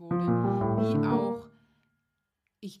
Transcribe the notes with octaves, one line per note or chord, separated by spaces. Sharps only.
F3
A#2
G3
A2
A3
D3
A#3